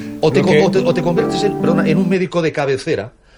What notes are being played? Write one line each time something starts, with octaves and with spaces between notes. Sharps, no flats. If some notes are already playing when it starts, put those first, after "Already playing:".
Already playing: A2 A3 D4
G3 E4 A4
D3 B3 G4 B4
D2 D3 A3 E4 G4
G3 B3 D4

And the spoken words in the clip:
O te, que- o te- o te conviertes en, perdona, en un médico de cabecera,